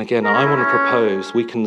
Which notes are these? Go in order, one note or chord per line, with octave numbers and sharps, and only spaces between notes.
A#4
C#4
E4
C#4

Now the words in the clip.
again, I want to propose we can